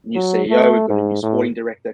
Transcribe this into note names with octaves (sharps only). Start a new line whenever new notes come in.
F#3
A3
G#2
A2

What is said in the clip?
new CEO, we've got a new sporting director